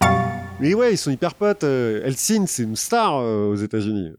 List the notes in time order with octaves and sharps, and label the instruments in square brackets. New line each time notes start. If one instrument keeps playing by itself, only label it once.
[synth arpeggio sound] F#2 B2 G3 F5 C#6 A6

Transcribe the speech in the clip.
Mais ouais, ils sont hyper potes. Euh, Eltsine, c'est une star euh, aux États-Unis.